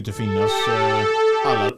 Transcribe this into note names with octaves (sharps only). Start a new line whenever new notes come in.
A4
G4
A4
A4
G4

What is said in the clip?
inte finnas. Eh, alla,